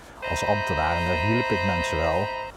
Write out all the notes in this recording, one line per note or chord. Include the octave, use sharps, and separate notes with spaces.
C5 D#5 E5 A#5 B5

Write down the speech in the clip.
als ambtenaar en daar hielp ik mensen wel.